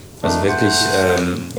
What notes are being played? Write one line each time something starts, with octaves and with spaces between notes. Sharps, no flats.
D#3 A3 D4
A3 C5 F#5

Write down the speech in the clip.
Also wirklich ähm,